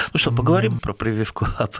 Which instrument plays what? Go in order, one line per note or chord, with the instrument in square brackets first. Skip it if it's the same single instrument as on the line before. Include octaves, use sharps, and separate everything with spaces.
[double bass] A#2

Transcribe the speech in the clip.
Ну что, поговорим про прививку овощей?